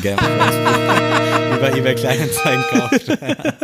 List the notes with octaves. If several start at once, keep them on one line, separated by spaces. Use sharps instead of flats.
A#2 D3 F3 D#4 A#4 E5
G5 D#6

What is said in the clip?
Game of Thrones Buch über eBay Kleinanzeigen kauft.